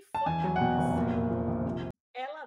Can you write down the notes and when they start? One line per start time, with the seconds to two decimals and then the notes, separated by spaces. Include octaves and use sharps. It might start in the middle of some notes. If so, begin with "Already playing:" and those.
0.15 A5
0.26 E2 G#5
0.44 F#3
0.56 F#5
0.61 B2 G5
0.78 F1
0.96 A#2
1.14 A#3
1.31 F3
1.47 A#1
1.65 C3